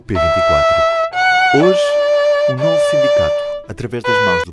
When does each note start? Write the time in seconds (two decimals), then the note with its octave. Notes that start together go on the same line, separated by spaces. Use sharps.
0.16 E5
1.14 F#5
1.62 D5
2.60 D5
4.06 B4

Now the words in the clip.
P24. Hoje, um novo sindicato, através das mãos do